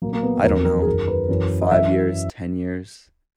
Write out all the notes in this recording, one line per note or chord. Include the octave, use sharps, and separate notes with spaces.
A#2 F#3 A#3
A#3
B3
E2 D#3 F#3 A#4
A#4
G#4
F#2 D#3 F#3 A#4
B4
F#2 E3
D#5
F#2 E3 E5